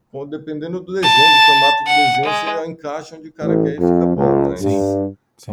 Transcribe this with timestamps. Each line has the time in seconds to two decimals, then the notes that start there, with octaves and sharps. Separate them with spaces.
1.03 A5
1.87 F#5
2.25 G#3
3.42 A1
3.79 F2
4.16 C#2
4.60 G2